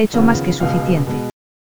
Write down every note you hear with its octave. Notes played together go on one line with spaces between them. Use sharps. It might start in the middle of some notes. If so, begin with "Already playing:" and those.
D#2 C#3 F3 B3
C#2 B2 G#3 F5
B2 G#3 B3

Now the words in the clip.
hecho más que suficiente.